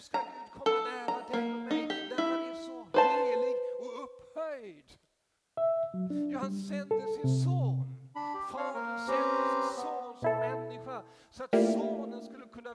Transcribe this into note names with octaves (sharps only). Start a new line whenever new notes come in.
A#5
A4
A#5
A#3
D#4
G4
E4
B4 C5 A5
E5
F#3
D4
G3
A4
C3
D4 B5
G4
C4 C#5 F5
A#3 A#4
C4 C#4 G4 B4 C5 A#5
B3
B2 E4 A4
A3 A#3 D4 E4 F4 G4